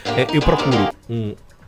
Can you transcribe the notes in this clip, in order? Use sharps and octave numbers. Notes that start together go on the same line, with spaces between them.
A2 D3 A#3 G4
D#4
D3 D#3 G#3 B3
D#2 C3 D#4 A#4 D5
D3 G#3 A#3 C#4 F4 G4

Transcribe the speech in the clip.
É, eu procuro um,